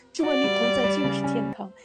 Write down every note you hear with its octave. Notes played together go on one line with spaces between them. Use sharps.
F#4 D5
G3
G3
G3
C#3
C#4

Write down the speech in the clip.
主啊，你同在就是天堂。